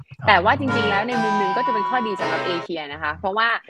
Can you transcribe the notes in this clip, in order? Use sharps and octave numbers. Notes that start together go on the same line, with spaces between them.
C#3 C#4 A#4
E3 B3 G5
F#4
A2 C3 G#3 C4